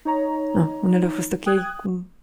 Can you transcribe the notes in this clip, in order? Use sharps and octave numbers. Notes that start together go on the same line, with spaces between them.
D#4 C#5 A#5
G5 D#6 F#6 G#6